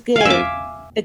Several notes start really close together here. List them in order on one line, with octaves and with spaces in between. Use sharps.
F5 G#5 E5 D6